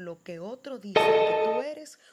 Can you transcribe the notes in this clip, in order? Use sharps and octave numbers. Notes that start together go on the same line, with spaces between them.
A4 D#5 A5